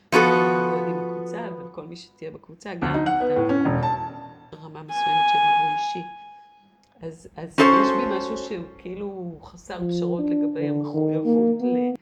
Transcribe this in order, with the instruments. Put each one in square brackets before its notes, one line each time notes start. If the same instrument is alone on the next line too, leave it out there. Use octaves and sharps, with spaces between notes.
[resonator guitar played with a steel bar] F3 B3 F#4 A4
[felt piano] D2
D#4
F#5
B3
A2
C#4
E1
A5
[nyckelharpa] G#5
[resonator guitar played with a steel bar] C#4 F#4 A4 C5 D#5 A5
[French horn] F3
D4
D3
D#3
A#3
B3